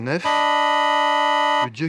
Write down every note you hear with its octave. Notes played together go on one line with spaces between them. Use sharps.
D4 D#5 B5